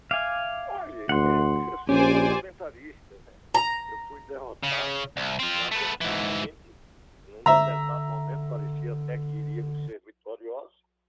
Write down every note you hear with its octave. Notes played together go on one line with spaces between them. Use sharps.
E5 F5 G#5 D6
D2 F#5 C6
A#1 C#4 G4 C5 D5 G#5
A#5
C#3
C2
C4 F4
A3 B3
G#2 E3
D3 E5 A#5